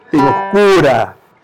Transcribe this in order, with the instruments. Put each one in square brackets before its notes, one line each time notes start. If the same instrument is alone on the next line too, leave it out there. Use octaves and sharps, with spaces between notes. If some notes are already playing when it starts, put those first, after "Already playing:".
[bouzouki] G3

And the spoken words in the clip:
en oscura,